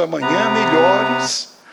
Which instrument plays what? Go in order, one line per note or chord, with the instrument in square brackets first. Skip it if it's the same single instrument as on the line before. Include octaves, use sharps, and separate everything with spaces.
[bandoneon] C3 B3 B4 A#5